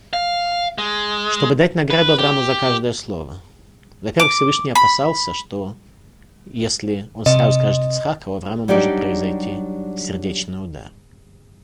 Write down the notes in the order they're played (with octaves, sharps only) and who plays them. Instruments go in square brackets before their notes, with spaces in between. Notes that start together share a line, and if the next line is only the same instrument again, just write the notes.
[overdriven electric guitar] F5
G#3
B4
G4
[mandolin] D6
B5
[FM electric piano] C3 [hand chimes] D#5
[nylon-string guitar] F#3 G3 D4 D#4 G4 D5